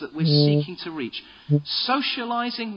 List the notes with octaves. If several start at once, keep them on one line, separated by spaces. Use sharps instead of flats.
E3
D3
D3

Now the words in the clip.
that we're seeking to reach socializing